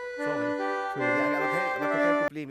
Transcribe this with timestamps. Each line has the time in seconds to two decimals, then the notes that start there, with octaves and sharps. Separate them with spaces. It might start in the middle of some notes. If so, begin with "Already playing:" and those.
Already playing: B4
0.18 D4
0.59 G4
0.99 D4 C5
1.40 G4
1.80 D4 D5
1.90 E5
1.99 D5